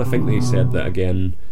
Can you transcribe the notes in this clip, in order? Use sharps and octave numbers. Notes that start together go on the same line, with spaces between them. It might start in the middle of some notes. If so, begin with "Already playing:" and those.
C3
D#3
B2
C#3
B2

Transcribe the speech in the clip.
I think they said that again,